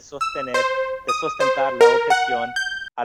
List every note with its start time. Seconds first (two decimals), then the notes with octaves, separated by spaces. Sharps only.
0.21 E6
0.54 C5
1.08 D#6
1.40 C5
1.81 A#4
2.10 F#5
2.56 G6